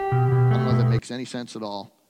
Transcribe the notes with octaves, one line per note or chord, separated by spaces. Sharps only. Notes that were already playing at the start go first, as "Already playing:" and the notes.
Already playing: G4
B2
B2
A3
B2